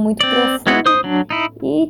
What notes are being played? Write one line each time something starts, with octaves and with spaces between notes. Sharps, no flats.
C4 D5
G#3 B3 E4 F#4
C5 D#6
F#3 D4
D#4 E4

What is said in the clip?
muito profundo, e